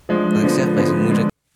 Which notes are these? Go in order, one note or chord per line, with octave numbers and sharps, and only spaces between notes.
F3 G#3 D4
D3 F3 G#3 B3
D3 F3 G#3 B3
D3 G#3 D4